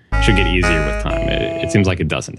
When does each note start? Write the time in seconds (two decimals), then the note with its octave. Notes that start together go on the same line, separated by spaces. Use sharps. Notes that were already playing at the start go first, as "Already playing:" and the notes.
0.12 G#1 C#4
0.63 G#3
1.10 E3